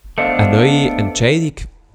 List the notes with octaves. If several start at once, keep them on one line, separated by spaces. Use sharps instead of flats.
A3 B3 D4 A4 C5 D#5 F5 C#7